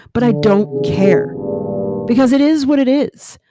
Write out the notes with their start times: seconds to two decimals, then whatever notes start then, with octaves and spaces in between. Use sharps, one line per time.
0.18 D3
0.71 C3 D#3 F3 B3 D4 G#4
1.30 G#1 G2 A#2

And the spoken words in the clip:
But I don't care because it is what it is.